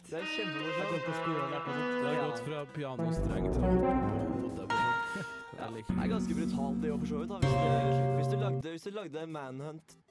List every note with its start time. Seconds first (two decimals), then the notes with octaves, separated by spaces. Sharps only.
0.18 D#4
0.62 C5
1.06 E3
1.66 B3
2.99 E3
3.17 G1
3.30 F#2
3.50 B1
3.63 F#3
3.83 C4
4.02 G#2
4.14 E2
4.70 A#4
5.89 D2 F#3 A#3 B3
7.42 C3 A#3 G4 C5 C#5